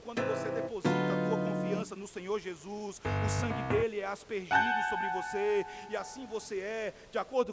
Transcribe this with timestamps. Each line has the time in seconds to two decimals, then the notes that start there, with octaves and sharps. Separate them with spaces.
0.17 G#2 C3 E3
0.85 D3 F#3 B3 D#4 F4
3.05 G1
3.50 C2
3.70 D1
4.51 F#5 G#5 A5 F#6 G6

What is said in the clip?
quando você deposita a tua confiança no Senhor Jesus, o sangue dele é aspergido sobre você, e assim você é, de acordo